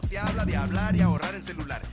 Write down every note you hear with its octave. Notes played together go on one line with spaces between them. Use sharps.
F1 B1 F#3 D4
G2 F#3
D1 A1 F3